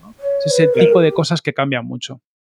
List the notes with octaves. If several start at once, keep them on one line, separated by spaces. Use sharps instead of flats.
C#5
B4
A#4
G4